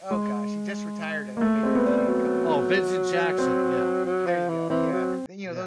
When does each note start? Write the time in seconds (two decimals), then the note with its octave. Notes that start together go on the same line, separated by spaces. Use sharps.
0.11 G#3
1.37 A#3
1.41 A3
1.63 G#3 C4
1.75 B3
1.85 G3
2.08 F#3
3.38 C4
4.05 F#3
4.27 F3
4.48 E3
4.70 E3 C4
4.92 F#3